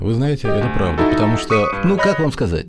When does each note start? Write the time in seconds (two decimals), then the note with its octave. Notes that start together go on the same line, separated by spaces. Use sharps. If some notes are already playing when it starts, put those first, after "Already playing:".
0.45 G4 D#5
0.61 D2
0.98 D#4 E4 F#4 A4
1.50 C#6 D#6 F#6 B6 C#7 D#7
1.72 G2
1.98 C#5 D#5 B5 F#6 A#6